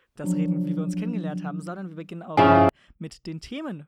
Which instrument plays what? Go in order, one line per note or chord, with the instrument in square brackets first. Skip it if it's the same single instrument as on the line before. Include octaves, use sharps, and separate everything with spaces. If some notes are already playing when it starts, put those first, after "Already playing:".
[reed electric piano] F3 F#3 D4
[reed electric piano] G2 C#6 [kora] C#3 F3 E4 [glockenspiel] G#5